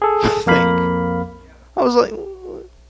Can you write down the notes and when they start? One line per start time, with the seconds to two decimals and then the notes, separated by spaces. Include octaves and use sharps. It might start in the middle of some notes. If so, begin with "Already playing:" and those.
0.02 G#4 A4
0.46 F2 A#3 F5 B5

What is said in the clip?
thing. I was like,